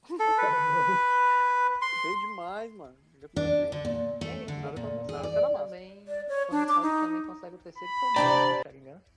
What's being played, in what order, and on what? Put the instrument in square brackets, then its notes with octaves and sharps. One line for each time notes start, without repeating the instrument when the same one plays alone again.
[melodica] A4
B4
C6
[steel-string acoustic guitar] D4
D3
A#2
A3
D3
A#2
G#4
D5
[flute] D5
C#5
D4
D6
D#4
[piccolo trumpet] B5
[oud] C3 D4 G4 [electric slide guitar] D5 [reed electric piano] A#5